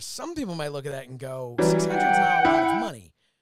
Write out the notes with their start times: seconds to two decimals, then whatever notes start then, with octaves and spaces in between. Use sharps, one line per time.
1.58 E3 F#3 G3
1.93 F#5 G5
2.45 E4